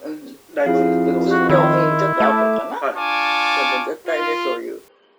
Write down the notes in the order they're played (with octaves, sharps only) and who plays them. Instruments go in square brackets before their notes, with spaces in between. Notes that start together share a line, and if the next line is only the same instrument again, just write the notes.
[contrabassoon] F2 [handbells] E4 G#4 F5
[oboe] F#4
[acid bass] D#3 [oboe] E4
[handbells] C6
[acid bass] A3 [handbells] E5 A5 D6
[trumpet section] D4 F4 G#5 A5 C#6 D6
F4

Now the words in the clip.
うん、ライブずっと、のずっと、うん、ちょっと後かな。はい。でも絶対ね、そういう